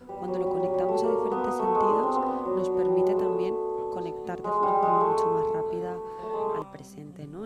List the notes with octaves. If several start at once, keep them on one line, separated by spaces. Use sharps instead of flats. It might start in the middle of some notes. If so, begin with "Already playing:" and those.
Already playing: B3
G3
F#3
G3
F#3
G3
A3
A#3
B3
A3
G#3
D4
C4
B3
F#3
F#3
G3
G#3
A3
G#3
G3
G#3
A3
A3
G#3